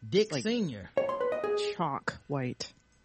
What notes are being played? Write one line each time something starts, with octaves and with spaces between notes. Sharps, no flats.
C#5
C6
B4
D#5
G#4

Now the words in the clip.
Dick Like- Senior. Chalk white.